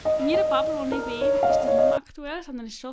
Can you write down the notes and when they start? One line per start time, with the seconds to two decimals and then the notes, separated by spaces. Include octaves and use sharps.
0.05 D#5
0.34 D#5
0.92 A#4
1.21 C#5
1.43 F5
1.49 D#5
1.67 C#5
1.78 D#5